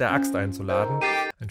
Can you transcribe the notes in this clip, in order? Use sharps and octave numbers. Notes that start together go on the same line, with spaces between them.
F3 C#4
D#3 A4 C5
G4 A6 C7 D#7